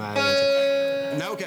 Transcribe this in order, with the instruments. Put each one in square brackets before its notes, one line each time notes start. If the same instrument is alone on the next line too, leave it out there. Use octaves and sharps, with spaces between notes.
[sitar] C#4